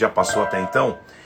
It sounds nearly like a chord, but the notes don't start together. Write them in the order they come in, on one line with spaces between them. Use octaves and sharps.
F5 D5 G6 E5 B5